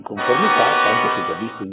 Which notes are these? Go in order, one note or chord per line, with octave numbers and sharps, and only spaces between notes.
A#3 B3 C#4 D#4 F#4 G4